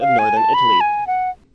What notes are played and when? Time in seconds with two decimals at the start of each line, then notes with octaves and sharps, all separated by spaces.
0.01 F5
0.19 G#5
0.37 A5
0.54 B5
0.81 G#5
1.07 F#5